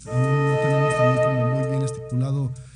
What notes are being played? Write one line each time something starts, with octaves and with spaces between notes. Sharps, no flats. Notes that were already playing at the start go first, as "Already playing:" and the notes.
A4 D#5